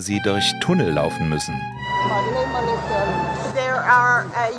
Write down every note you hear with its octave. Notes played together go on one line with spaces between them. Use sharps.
B2 G5
F#3 A3 C4
B2 G#5
F#3 A3 C4
C#2
B2 G3
C#2 B5
B2 G3
D2 A#5
C#3 E3 G3
D2 A5
C#3 E3 G3
C3
F3 A#3
C3